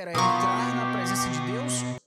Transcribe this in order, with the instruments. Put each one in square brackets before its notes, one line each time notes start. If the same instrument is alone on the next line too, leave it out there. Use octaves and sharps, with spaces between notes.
[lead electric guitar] B2 [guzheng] F#3 F4 A#4 [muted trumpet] G4 [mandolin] C#6 D#6